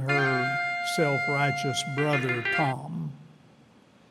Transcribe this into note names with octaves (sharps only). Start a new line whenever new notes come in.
F4 F5
G5
F5
G4
F4
F4
G4
F5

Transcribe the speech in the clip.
her self righteous brother, Tom.